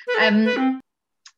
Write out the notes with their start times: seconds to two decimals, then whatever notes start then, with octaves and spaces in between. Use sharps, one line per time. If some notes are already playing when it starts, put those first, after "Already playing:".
0.07 B4
0.14 A4
0.20 B4
0.45 B4
0.57 C4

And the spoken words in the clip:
Um,